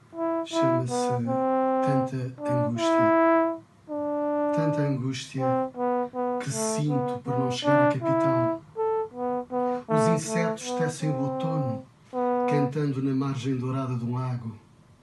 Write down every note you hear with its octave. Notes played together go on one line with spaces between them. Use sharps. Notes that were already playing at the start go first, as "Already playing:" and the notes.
E4
E4
B3
C4
D4
E4
D4
C4
B3
B3
A3
B3
B3
D4
E4
A4
B3
B3
A3
A3
B3
C4
B3